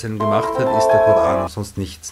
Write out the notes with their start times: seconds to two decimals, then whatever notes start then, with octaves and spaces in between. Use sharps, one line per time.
0.20 A3 C6
0.38 E4
0.43 A#5
0.55 C4
0.66 A5
0.72 A3
0.89 A3 G#5
1.07 E4
1.24 C4 D5